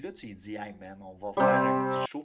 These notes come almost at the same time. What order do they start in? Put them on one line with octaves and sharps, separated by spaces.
G3 C3 C4